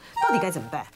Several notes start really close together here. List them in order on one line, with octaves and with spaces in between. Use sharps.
A#5 G5 A#4